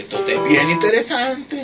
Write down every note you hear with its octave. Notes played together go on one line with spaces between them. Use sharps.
G3
E3
E3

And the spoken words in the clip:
Esto es bien interesante.